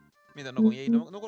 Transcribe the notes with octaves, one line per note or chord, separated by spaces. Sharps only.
A3
A#3